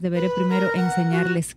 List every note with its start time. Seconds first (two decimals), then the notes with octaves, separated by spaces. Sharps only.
0.14 B4
0.49 A#4
0.76 F#5
1.11 F#4